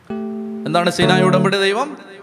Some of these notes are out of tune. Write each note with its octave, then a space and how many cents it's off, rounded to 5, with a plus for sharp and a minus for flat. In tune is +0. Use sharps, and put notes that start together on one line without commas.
A3 +0 G4 -5
D3 +0 F#3 +0 A3 +25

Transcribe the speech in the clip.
എന്താണ് സീനായ ഉടമ്പടി ദൈവം?